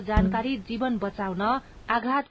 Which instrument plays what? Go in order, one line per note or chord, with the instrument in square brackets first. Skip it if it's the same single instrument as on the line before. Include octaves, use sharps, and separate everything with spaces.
[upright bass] F#3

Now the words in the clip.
जानकारी जीवन बचाउन आघात